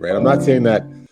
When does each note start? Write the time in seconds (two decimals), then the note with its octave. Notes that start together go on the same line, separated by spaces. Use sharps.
0.11 C#5
0.17 C#3 F3 B3 D4 D5